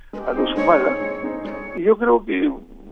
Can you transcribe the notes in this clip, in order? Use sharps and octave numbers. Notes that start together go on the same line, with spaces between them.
G#3 B4
G4
C4 D#4 G#4 C5
G#3 C#5
C4 D#4 G#4 C5
G#3
C4 D#4 G#4 C5
G#3 C#5 D5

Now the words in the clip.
a los Humala. Y yo creo que